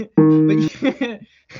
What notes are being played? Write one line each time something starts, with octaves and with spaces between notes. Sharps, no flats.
D#3